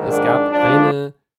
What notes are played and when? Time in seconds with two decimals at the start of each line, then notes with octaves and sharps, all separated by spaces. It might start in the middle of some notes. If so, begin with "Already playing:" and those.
Already playing: A#1 G#2 D#3
0.10 D4
0.52 G#1 G#2 F3 D4